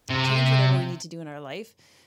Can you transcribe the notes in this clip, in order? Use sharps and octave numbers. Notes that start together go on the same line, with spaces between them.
C3